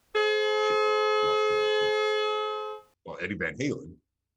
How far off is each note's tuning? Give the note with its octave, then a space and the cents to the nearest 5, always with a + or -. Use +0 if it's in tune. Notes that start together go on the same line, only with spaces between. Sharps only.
G#4 +45 C5 +0